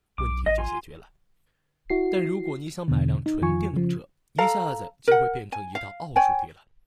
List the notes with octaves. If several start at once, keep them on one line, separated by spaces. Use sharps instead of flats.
B1 D6
A1 D#5
F4 G#5 C6
E4 F#4 C7
E2 B2 D3
D#4
F2 D#3 F3 F4 G#5 C#6
C#3 F3
A4 F5 A#5
A#4 F#5
G#5
F5
C#5 G5 G#5